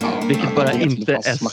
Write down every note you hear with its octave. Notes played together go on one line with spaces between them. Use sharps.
G2 A#3 D4
A#3
A3 C4
D3
C3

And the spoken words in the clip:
Ja, vilket bara inte är smack.